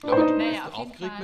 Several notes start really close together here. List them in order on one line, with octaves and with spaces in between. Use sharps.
D4 B4 C5 D#4 D#5